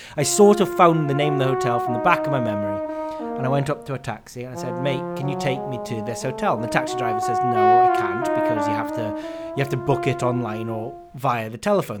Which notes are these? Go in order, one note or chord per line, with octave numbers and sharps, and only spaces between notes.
F4
F#4
D#4
D#4
A#3
F3
F#3
G#3
G#3
A3
D#4
F#4
F#4
F#4
F4
D#4
D4
D#4
E4
F4
F4
F4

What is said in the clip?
I sort of found the name of the hotel from the back of my memory. And I went up to a taxi and I said, "Mate, can you take me to this hotel?" And the taxi driver says, "No, I can't because you have to you have to book it online or via the telephone.